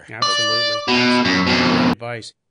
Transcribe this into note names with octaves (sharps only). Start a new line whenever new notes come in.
D5
B2
F#2
F2 B2